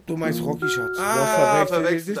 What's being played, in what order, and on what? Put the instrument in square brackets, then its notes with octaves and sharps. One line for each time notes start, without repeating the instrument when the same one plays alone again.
[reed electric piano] E3 A#3 F4
[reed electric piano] F#4 [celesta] F6
[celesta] C#5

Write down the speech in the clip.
Du meinst Rocky Schatz. Ah, du hast verwechselt.